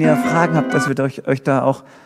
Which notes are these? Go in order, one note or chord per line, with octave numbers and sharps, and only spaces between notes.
B3 C4 G4 A4 F5
E4 B4 C5 D#5
C4
F#5 B5 D6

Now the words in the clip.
ihr Fragen habt, dass wir euch, euch da auch